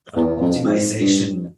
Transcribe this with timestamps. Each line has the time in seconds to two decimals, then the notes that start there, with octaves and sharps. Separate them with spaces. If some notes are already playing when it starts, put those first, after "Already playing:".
0.16 E2
0.41 F2
0.65 G#2
1.00 G2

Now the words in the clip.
uh, optimization.